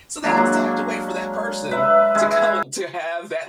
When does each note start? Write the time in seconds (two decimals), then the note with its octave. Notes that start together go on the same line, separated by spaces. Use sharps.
0.24 F#3 G#3 A#3 D4
1.71 B4 E5
2.15 G#3 E4